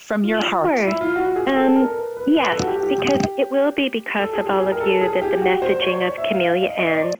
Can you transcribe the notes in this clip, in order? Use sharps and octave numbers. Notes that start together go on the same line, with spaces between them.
F4
E4
F4
F#4
G#4
A4
A#4
B4
B4
B4
A4
F#4
G4
G4
A4
G#4
G4
G#4
A#4
A4
G#4
G4
F#4
C5
C#5
C#5
E5
F5
F5
D#5
D#5
D5